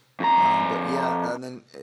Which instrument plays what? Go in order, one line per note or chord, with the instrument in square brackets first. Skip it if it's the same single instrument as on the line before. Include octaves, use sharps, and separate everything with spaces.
[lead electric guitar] F2 A#5